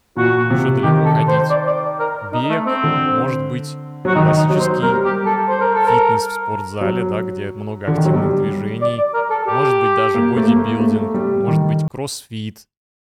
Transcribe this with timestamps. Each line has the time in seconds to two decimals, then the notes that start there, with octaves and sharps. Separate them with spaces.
0.17 A#2 F#4
0.50 C3
0.83 D#3 G4
1.05 A4
1.28 C5
1.50 D5
1.67 D5
1.99 A#4
2.33 D#4
2.50 A3
2.66 C4
2.84 D3
4.05 F#3 F#4
4.15 D#3 D#4
4.37 D#4
4.50 F#3
4.60 C5
4.83 G3 A#4
5.05 G4
5.26 A4
5.49 C5
5.61 A#4
5.74 A4
5.87 A#4
6.81 F#3
7.88 D3
7.98 D#3
8.05 F#3
8.14 G3
8.82 D5
8.98 D5
9.14 A#4
9.30 A4
9.47 G4
10.15 A#3
10.37 A3
10.47 A#3
10.80 A3
11.14 G3
11.48 D#3